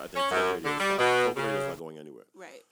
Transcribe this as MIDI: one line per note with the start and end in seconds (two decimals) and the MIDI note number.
0.16 0.28 61
0.31 0.51 42
0.64 0.76 50
0.80 0.93 55
0.98 1.26 47
1.36 1.69 49